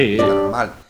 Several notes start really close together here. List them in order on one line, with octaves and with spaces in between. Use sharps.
D5 D4 G4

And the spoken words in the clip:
una pista normal.